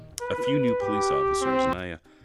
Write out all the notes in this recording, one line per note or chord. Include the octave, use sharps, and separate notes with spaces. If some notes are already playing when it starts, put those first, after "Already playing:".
B4
G4
C4